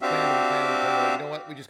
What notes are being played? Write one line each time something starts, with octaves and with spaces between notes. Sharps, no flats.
C4 D4 F#4 G4 E5 F5